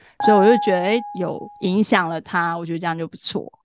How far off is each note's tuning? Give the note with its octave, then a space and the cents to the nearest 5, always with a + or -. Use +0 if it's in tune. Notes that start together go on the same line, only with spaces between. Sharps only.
G#5 -15